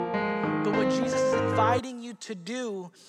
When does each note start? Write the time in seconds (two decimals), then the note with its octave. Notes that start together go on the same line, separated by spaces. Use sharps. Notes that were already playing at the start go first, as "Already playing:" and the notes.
Already playing: F3 A#3
0.14 G#3
0.44 D#3
0.73 C4 C5
1.03 C4
1.12 C5
1.32 G#2 A#4
1.53 C5